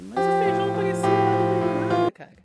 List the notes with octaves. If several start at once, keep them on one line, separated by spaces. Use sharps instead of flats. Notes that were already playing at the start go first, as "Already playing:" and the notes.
F3 G4
A2
F3
A2 G4
F3
A2
E3 F4